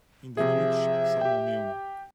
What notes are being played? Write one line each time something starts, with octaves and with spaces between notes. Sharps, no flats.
C3 F3 G#4 E5
G4 G5